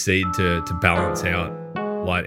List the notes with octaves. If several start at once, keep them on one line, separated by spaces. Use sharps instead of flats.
D4 E6
G#2 E3 F3 G#3 D4
G#3 F#4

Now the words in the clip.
seed to to balance out light